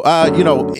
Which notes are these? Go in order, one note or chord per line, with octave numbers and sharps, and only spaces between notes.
F#2 D3 F#3 A3